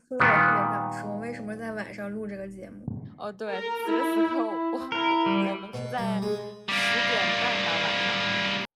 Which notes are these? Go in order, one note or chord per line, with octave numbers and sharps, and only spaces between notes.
A#2 D#3 G3 B3
A#4
E4
E4
C4
E4 A#4
G3
B2
G3
G#3
G3 A#3